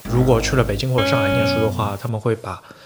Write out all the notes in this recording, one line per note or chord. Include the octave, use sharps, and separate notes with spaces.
G#1
G#2 C#4
F#2 B2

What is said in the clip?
如果去了北京或者上海念书的话，他们会把